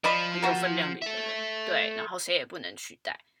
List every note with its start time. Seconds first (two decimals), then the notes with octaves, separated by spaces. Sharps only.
0.04 F3 D5 D#5 B5
0.42 A#3 F#4
1.02 A4 E5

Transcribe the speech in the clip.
很有分量的一个人，对，然后谁也不能取代。